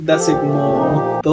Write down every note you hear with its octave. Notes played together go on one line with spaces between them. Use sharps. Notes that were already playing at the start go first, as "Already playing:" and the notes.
F3 G4
A4
A#2 G4
A3
A#2 G4
D4
F3 D#4
A#2 G4